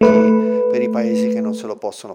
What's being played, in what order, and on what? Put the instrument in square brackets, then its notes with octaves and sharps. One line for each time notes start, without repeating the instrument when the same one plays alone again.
[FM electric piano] A3 B4